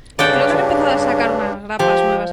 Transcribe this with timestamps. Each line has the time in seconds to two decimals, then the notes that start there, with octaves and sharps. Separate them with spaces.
0.19 G2 C#3 D4 D5 F#5 G5
1.79 F3 G4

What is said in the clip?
Y que de creo que han empezado a sacar unas grapas nuevas